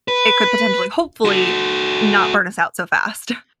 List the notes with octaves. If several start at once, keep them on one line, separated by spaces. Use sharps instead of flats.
B4
F#4 A4